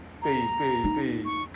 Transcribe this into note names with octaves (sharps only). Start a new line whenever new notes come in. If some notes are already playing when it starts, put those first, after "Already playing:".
A#5
D#4
C#6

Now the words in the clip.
被被被